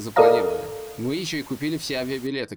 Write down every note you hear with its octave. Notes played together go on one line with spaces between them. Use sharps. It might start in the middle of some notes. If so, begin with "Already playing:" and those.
A4 A#4 D5 D#5 F5 A#5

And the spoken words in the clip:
запланировали, мы еще и купили все авиабилеты,